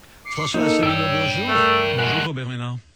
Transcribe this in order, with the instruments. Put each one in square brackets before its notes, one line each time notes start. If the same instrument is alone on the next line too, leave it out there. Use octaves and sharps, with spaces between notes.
[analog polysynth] D6 C7 C#7
[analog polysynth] A#3 [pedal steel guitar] D#4 A4
[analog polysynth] G2 [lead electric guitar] D4 G4 [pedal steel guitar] C#5 E6
[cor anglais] A3 [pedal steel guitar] A#4
[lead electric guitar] G#3 A3 [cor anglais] F#5